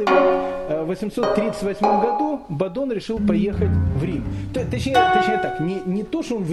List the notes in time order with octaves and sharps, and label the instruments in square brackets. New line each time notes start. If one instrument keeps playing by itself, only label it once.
[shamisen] F#3 C#4 F4
D#5
G#5
[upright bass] G#3
F2 D3
C3
G1
D4
E2 B2
[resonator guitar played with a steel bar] F#4 F#5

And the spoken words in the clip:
И вот э, в 838 году Бадон решил поехать в Рим. Точнее, точнее так, не, не то, что он в